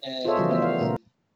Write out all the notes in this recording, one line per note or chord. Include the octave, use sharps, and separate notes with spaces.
F4 G#4 A4 C5 C#5 E5
C#3 E3 F3 G3 F4 F#4
E3 A3 B3 C5 E5
F5
A#2 C#3 A3 A#4